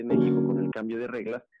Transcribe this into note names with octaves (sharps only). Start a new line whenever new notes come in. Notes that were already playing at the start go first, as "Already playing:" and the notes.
D3 F#3 A#3 C#4